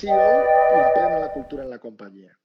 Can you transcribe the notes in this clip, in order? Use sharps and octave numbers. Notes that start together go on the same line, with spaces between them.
B4 D5 D#5 G5